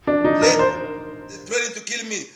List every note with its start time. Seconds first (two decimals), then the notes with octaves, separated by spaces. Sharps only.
0.07 D4
0.25 D#4
0.42 A#4
0.59 C5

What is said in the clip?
Let planning to kill me.